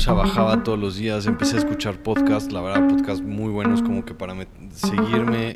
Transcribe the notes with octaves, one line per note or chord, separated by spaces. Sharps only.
F3
G3
G3
A#3
A#3
C#4
D4
C#4
C#4
A#3
G3
A3
A3
A#3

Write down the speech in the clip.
sea, bajaba todos los días, empecé a escuchar podcasts, la verdad, podcasts muy buenos como que para seguirme,